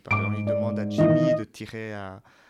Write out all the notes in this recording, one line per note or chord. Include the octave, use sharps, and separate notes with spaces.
G#2 D6 D7
D5
D#3 E3 D#5